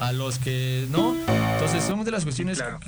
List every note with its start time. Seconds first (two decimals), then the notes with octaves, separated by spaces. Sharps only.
0.97 E4
1.28 A1